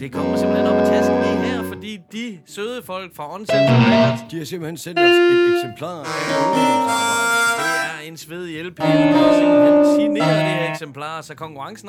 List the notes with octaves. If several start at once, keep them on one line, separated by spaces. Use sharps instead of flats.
F#2 G#3 B3
C#3 E5
B2 A#3
A2
B2 E5
F4
D#3 E3
C#4 D#4
C4 D4 A#4 E5
A#3 F5
E4 E5 G5
D#3 C#4 D4
F3 D#4
D#3 E5